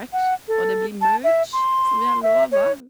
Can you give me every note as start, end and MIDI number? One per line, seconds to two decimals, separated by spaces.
0.13 0.34 78
0.48 0.86 69
1.01 1.16 81
1.24 1.43 76
1.53 2.22 84
2.23 2.44 76
2.52 2.72 73